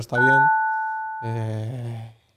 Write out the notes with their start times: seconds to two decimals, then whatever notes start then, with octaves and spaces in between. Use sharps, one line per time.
0.15 A5 F#6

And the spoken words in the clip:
está bien. Eh,